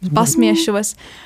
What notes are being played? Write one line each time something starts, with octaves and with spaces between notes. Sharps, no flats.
F#3
D3
F3
C#3
E4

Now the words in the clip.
pasmiešos.